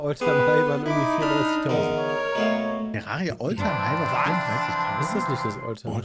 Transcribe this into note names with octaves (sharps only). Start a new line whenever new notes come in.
B3 G4 G#4 B4
D#4 E4 B5 D6
D4 B5 F6
E2 D3 D#3 A#4
C#5
B2 A3 A#3
C3 E3 F3 D4 A5 C6